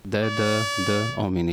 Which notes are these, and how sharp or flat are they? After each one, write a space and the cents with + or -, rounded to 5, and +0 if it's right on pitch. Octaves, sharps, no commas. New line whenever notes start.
D5 -45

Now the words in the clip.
DDD Omini.